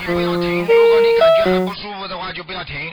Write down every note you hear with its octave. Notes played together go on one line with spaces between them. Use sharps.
F3
A#4
E5
F#3